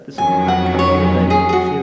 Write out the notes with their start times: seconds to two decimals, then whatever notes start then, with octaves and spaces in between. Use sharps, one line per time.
0.18 F2 D#3 F#3 C#4 G#5
0.48 F#5
0.79 C#5
1.30 G#4
1.49 G#4
1.53 F#4